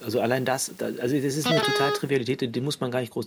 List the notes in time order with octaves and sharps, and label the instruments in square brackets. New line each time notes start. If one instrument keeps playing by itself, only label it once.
[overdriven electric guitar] B3
E5
A4
G#4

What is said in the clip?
Also allein das, also das ist eine total Trivialität, die muss man gar nicht groß